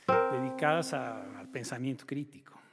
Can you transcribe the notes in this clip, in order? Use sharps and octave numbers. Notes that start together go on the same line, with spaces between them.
C4 A#4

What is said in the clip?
dedicadas a- al pensamiento crítico.